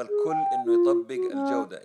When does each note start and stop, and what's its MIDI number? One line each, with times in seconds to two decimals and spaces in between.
0.08 0.25 68
0.28 0.59 79
0.65 0.97 65
1.14 1.30 66
1.31 1.60 61